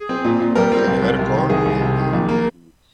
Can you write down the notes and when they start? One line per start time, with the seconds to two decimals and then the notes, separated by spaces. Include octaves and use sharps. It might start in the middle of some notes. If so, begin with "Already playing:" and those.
Already playing: G#4
0.09 C4
0.25 A#2
0.40 A#2
0.55 G3 A#4
0.72 C4
0.87 C2
1.02 C2
1.19 C3
1.34 D#3
1.50 C2 G#4
1.65 C2
1.81 C3
1.97 D#3
2.13 A#1
2.29 A#3